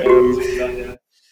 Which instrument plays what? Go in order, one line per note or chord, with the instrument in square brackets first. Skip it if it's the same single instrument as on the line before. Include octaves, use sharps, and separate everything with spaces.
[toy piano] F#4 G4